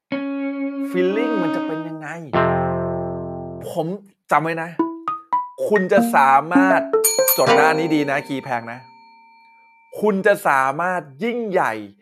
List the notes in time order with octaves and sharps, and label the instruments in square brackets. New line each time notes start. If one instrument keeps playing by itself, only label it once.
[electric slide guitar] C#4
[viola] D#4
[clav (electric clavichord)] F2 C3 C4
[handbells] E4
D#6
B5
A#6
A#3
C#4
E5
A4
C5
[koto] G3 A#3 C4 B4 F5 F#5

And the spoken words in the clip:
ฟีลลิ่งมันจะเป็นยังไงผมจำไว้นะคุณจะสามารถจดหน้านี้ดีนะ คีย์แพงนะคุณจะสามารถยิ่งใหญ่